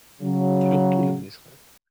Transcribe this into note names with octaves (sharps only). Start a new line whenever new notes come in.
C#3 F#3